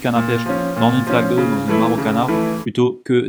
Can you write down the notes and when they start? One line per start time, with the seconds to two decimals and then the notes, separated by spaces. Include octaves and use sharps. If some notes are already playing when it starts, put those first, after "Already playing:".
0.16 A#2
0.46 F3 C#4
0.76 A#2
1.07 F3 C#4
1.38 C#3
1.68 E3 A3 E4
1.98 C#3
2.28 E3 A3 E4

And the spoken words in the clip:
canne à pêche dans une flaque d'eau ou dans une mare au canard plutôt que